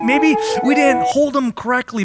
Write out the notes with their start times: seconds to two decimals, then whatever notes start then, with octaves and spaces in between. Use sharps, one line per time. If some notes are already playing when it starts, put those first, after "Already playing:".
Already playing: E4 G#5
0.11 A4
0.29 A4
0.47 B4 G#5
0.55 F#5
0.63 E5
0.66 B4 F#5
0.84 E4